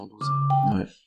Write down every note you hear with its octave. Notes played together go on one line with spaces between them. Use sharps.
C#3 D6
G5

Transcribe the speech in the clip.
en 12. Ouais.